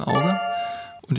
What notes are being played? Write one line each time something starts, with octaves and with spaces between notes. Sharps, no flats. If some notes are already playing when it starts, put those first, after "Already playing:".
A4
D5
F5